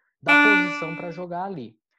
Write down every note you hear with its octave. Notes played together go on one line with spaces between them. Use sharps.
D4